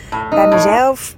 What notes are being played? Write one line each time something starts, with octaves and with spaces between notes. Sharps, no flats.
A2
D#4
A2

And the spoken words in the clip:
bij mezelf